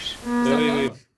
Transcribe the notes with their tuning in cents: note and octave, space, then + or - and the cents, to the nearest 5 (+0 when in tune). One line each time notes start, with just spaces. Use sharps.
B3 -45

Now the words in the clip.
Euh, ça oui, part, oui.